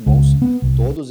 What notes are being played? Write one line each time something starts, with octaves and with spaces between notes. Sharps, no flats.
C#2
B3
C2